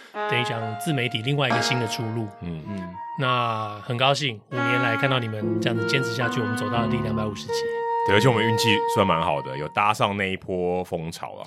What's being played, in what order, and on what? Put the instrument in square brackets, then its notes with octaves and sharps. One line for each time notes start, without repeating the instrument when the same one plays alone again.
[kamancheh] G#3
F5
[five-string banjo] A#3 D#4 G#4
[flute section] E4
A#5
C#6
[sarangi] C#4
[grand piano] A2 E3 F3
[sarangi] A#4
[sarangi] B3 [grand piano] C6 F#6
[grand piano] D2 C6 F7
[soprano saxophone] A#4 [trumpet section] A#5